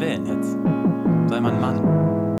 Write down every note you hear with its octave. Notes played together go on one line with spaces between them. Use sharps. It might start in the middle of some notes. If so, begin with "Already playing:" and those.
Already playing: A#2 G#3 C#4
A#2 G#3 C#4
A#2 D#3 G#3 C#4
E3
A#2 E3 G#3 C#4
G#2 E3 B3 E4
G#2 D#3 E3 B3 E4